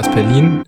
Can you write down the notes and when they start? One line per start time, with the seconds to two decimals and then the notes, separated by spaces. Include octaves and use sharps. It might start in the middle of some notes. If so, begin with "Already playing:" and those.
0.02 G2 D3 C4 E4 G5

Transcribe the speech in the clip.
aus Berlin.